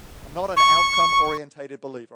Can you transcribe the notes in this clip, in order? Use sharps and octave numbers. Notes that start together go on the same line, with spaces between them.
C#6